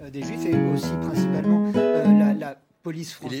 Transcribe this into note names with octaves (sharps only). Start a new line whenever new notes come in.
E2
C#3 F#3
E2
C#3 F#3
G#3
B3 G#4 B4 E5
G#3